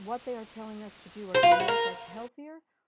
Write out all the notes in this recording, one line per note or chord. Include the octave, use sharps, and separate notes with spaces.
C5
F4
B4
F#4
A#4